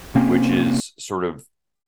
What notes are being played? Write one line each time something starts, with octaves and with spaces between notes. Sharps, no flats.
C3 A#3 C4 C#4